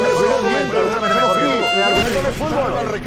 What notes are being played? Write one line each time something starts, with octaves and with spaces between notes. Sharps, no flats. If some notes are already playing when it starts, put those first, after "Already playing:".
Already playing: B4
G4
A4
E5
F5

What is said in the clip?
Pero no argumento. El argumento de